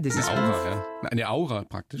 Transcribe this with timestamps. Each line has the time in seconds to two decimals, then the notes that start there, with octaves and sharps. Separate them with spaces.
0.10 A#4
0.17 A4
0.23 F4
0.30 C5
0.36 E4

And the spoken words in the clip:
Das Eine ist Aura, ja. Eine Aura praktisch.